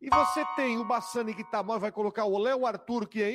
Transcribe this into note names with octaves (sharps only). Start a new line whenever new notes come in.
F#5 A#5 C6 C#6 D#6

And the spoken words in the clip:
E você tem o Bassani que tá mal, vai colocar o Léo Arthur, que é